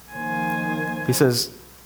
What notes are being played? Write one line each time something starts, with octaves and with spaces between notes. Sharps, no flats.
D#3 F3 A#3 C5 G#5